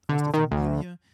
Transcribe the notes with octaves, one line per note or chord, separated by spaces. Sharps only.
D3
D#3
D2